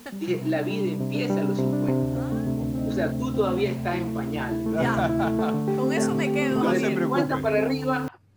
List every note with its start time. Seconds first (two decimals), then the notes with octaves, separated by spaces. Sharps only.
0.12 G3
0.28 C3
0.41 C3
0.57 D4
0.71 G3
0.86 C3
1.00 C3
1.15 D4
1.30 G3
1.44 C3
1.59 C3
1.73 D4
1.88 C3
2.03 D2
2.17 C4
2.32 A3
2.47 C3
2.61 D2
2.75 C4
2.90 A3
3.05 C3
3.20 D2
3.34 C4
3.49 A3
3.64 C3
3.78 D2
3.92 E4
4.07 A3
4.23 C3
4.37 D2
4.51 E4
4.66 A3
4.81 C3
4.96 D2
5.09 E4
5.24 A3
5.39 A3
5.54 D3
5.68 G4
5.83 C4
5.97 A3
6.12 D3
6.27 G4
6.41 C4
6.56 A3
6.70 D3
6.85 G4
7.00 C4
7.15 D3
7.29 D2
7.44 A4
7.58 C4
7.73 D3